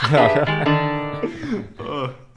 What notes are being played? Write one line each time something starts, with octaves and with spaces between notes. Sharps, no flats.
D4 G4 G#4 B4 E5
D#3 G#3 G4
D3 D#3 D4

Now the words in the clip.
ja, ja. Oh.